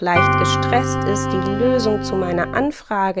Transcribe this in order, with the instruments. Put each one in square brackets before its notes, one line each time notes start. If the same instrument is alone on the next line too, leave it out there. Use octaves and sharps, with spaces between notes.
[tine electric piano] G1 G4 C6 [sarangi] C4 [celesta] D6 F#6 D7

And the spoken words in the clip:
leicht gestresst ist, die Lösung zu meiner Anfrage